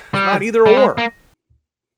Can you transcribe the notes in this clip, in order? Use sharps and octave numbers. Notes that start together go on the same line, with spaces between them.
G3
G3
G#3
A#3